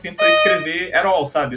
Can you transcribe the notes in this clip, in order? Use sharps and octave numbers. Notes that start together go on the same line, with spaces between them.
D#5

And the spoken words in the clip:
tempo para escrever at all, sabe?